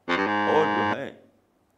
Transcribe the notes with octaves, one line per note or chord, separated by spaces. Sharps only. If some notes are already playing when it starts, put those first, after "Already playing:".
F2
G2
G#2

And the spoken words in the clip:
اور جو ہیں